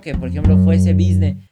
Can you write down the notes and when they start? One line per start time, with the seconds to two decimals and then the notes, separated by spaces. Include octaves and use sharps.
0.14 F2
0.44 F#2